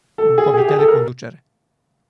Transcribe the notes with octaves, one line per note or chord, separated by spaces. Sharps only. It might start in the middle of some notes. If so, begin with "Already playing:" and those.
A4
G#4
G#4
G4
G#4
A4
A#4